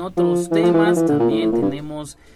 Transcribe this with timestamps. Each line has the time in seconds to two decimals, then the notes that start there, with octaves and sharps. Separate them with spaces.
0.17 F3
0.51 E3
0.63 F3
0.74 E3
0.85 F3
0.96 E3
1.08 D3
1.19 A#2
1.30 A2
1.41 A2
1.52 A#2
1.62 G2